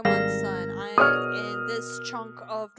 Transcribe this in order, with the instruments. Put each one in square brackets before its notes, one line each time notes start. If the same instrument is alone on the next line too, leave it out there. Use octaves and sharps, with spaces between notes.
[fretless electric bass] G#1 [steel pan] G3 G#4 F5 [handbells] A#4 A#6
[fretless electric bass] B2 [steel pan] G#4 C#5 D5 [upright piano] D#6 F6